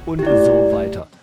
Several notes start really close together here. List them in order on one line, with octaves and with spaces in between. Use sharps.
G4 E4 D5 A3